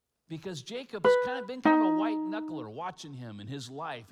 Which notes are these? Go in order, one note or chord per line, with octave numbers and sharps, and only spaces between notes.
B4
D#4